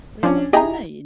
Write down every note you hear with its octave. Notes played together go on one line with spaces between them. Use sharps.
F3 C#4 D4
E4 G4 G#4 D#5 A#5